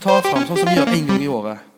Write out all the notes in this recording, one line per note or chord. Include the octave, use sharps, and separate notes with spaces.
C5
G4
C#4
G4
F4
C#4
A#3
G3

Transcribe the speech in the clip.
tar fram, sånn som vi gjør en gang i året